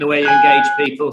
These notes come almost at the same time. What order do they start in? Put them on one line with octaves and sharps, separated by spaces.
G#6 F#6 G#5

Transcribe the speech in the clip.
the way you engage people.